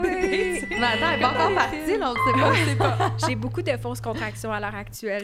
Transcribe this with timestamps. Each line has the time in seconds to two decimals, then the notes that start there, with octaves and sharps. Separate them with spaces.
0.21 G3 B6
0.73 G#2 A#3 C#4 G#4 B6 E7 F#7
1.33 G4 C5 G5
2.16 A2 C6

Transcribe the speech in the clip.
bébé, mais attends, elle est pas encore partie, là, on le sait pas. Pas. J'ai beaucoup de fausses contractions à l'heure actuelle.